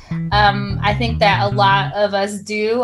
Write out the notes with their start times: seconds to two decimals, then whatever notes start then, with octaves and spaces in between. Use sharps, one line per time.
0.11 E3
0.32 B1
0.48 C3
0.70 D#1
0.91 C2
1.08 D#2
1.21 E3
1.33 A#2
1.51 B2
1.71 C#3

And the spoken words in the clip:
Um, I think that a lot of us do.